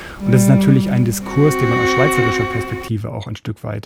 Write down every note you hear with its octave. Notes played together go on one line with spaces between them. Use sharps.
G3
C4 F#4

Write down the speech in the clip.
Und das ist natürlich ein Diskurs, den man aus schweizerischer Perspektive auch ein Stück weit